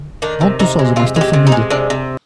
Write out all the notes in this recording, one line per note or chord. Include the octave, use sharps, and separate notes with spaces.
D#3 D4
C3
C3 D#4
G#3
C3 F4
G#3 G4
C3
D#4
G#3
C3 D4
C3